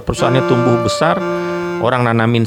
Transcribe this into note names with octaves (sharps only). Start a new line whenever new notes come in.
F3 D5
F3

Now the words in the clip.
perusahaannya tumbuh besar orang nanamin